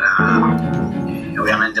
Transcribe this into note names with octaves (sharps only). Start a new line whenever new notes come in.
E2 A3
A#3
E3 A3
E2
C#3 F3
G2 A#3
D3 F3 C#4
A2
E3
A2